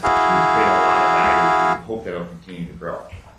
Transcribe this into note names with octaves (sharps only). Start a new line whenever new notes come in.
E4 F#4 G#4 F5